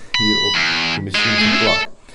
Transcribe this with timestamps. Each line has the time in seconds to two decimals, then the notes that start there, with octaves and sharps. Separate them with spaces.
0.15 B5
0.54 E2
1.15 G#2 G#3
1.38 A3 G#4
1.53 G#4 E5
1.67 A4